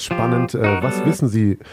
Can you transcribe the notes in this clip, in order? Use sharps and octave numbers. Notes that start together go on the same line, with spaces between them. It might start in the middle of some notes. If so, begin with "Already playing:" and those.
F3 F4 G4
D#4 F#4 A#4
F#3 G3 B3 A4